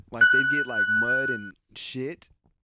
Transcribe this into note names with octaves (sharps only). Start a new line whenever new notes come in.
F#6